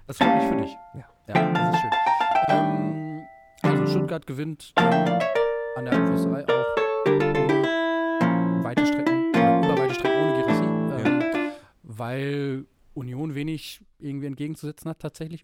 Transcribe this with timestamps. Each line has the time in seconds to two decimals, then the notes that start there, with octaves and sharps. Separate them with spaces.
0.21 A2 G3 A#3 C#4 F5 A5
1.35 E2 D3 F3 A3 E5 G5
1.55 F5 A5
1.73 F5 A5
1.92 F5 A5
2.06 G5 A#5
2.20 F5 A5
2.31 F5
2.35 E5 G5
2.49 A2 G3 D4 E5 G5
3.64 F2 D3 G3 D4
4.78 A2 F3 A#3 F5 A5
4.91 E5 G5
5.06 D5 F5
5.20 C#5 E5
5.35 A#4 D5
5.92 G2 F3 A3 C#4
6.49 A#4 D5
6.77 A4 C#5
7.06 D3 G3 D4 G4 A#4
7.20 F4 A4
7.35 F4 A4
7.49 E4 G4
7.64 E4
8.21 A#2 F3 C#4
8.78 D4
9.07 E4
9.34 A2 F3 A#3 C#4 D4 F4
9.63 A4
9.77 G4
9.90 F4
10.05 E4 G4
10.48 A2 E3 A3 D4
11.05 D4 F4
11.20 E4
11.35 D4 F4